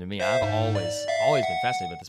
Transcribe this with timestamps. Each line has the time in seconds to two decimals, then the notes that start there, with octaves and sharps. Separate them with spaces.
0.20 C5 E5 F5
0.42 G#2
0.75 D5
1.08 E5 F5
1.43 F#5